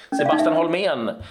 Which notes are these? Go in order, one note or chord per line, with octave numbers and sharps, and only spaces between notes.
C#4
D5
F5
D#4
E5